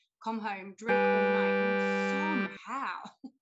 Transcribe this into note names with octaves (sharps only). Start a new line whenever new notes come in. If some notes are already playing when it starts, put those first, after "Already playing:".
G3 B4 G#5 G6